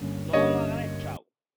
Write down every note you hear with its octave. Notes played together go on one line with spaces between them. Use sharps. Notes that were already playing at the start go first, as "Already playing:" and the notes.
Already playing: G2 D3 G3 A#3 C#4
G2 D3 G3 A#3 C#4 C#5 D#5